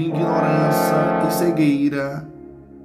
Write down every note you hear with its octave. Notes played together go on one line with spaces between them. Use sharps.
D#3 F3 A3 C#4